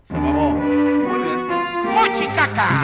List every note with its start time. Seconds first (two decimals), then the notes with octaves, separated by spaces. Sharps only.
0.11 D#2 D4
0.58 D4 B4
1.03 B3 F#4
1.49 F4
1.83 A#3 G4
2.24 G#2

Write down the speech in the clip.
Se mamó. Muy bien. ¡Fuchicaca!